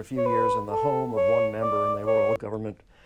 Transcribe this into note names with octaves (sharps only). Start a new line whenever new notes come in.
C#5
B4
A4
C#5
D5
C#5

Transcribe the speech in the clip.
a few years in the home of one member, and they were all government